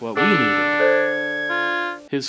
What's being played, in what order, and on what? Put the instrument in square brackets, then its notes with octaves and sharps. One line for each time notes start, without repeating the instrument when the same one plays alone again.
[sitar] D3 [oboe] D4 [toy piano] G#4 [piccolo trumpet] E6
[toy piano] A4 C5 D5 [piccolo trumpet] G#6
[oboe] F4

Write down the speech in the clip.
what we needed. His